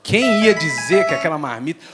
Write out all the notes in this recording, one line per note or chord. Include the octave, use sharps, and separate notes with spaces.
E5
G#3
B5
G#5
E5
C#4